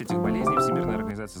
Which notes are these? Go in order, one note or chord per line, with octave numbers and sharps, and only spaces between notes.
F3
A3
C3
D6
C3 E6
F3
A3